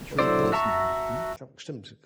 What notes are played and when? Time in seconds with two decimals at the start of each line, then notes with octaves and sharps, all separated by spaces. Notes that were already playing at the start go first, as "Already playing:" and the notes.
0.19 D3 F#3 E4 C5 D5
0.52 F#4 E5 A5 A#5 C#6